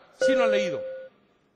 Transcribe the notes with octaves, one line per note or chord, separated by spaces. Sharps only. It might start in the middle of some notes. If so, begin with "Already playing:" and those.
C5